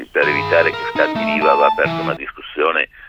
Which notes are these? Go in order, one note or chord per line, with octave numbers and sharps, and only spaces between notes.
G#4 B5
A#4
D#4
A3
A5
E3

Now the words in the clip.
per evitare che scatti l'IVA, va aperta una discussione